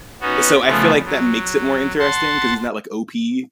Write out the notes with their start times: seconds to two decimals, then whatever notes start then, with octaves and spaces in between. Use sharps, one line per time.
0.21 B3 C#4 D#4 F#4
0.66 C#3 F3 A3 B3
1.06 F#3
1.99 F#5 A5 C6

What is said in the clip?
So I feel like that makes it more interesting because he's not like OP.